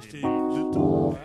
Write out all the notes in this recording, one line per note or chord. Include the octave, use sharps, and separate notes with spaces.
C4 D#4 F#4
E2 G2 D3